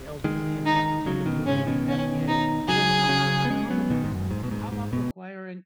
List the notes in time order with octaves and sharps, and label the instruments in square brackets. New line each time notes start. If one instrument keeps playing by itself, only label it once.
[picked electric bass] D#3 G#3
[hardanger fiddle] D#4
[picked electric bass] C#3 F#3
B2 D#3
[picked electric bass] G#2 C#3 [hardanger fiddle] C#4
[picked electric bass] B2 D#3
[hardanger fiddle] C#4
D#4
[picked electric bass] C#3 F#3 [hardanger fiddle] G#4
[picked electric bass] C#3 F#3
B3
G#3 C#4
F#3 B3
B2 D#3
G#2
F#2
G#2
B2
G#2
G#2
B2